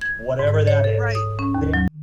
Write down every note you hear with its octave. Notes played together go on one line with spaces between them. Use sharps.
G#6
G#2
C#5
A4
D#6
C#4
D#2
F#3